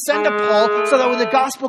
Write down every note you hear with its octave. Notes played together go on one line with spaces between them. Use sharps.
G#3
A3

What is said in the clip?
send to Paul so that the gospel